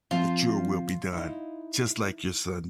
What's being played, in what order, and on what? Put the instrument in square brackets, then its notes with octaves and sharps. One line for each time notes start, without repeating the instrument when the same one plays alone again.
[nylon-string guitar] F3 C4 [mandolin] F4
[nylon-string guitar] D#4 E4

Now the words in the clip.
but your will be done, just like your son